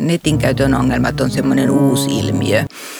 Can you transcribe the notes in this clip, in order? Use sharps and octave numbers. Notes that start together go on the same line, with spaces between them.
D2 A#2
C2
D3
C3 G#3
C#3
G#2 C#3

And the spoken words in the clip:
netin käytön ongelmat on semmoinen uusi ilmiö,